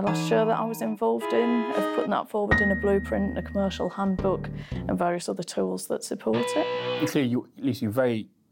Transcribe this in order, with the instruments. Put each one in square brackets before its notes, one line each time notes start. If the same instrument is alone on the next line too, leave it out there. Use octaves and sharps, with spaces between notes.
[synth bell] E3 D#4 F#5 A#5 B5 D#7
[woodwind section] E4 F4 B5 [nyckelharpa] G#4
[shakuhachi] D#4 [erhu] D#5
[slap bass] D#2 A3 B3 [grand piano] A#6
[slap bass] D1 D3 G3
B1 F2
[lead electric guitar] B1 B4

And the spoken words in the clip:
last year that I was involved in, of putting that forward in a blueprint, a commercial handbook, and various other tools that support it. Clearly, you, Lucy, you're very,